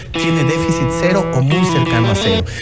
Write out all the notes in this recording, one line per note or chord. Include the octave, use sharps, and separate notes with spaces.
E3
F#3
E3
E3
G3
G3
A3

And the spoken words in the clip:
tiene déficit cero o muy cercano a cero.